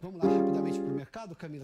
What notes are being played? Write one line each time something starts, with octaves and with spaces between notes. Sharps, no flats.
G3 C#4 F4 G#4